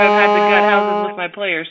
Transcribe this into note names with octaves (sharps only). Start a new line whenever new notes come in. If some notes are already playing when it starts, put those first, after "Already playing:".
Already playing: G#3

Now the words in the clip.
I've had to gut houses with my players.